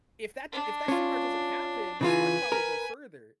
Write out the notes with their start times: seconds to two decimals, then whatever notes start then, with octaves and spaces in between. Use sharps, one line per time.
0.52 D4
0.88 C#4 F4
2.01 C#3 E3 F4 B4 G#5
2.52 A#4